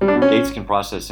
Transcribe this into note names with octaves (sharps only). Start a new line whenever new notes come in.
G3
D4
B2
C#4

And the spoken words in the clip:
Gates can process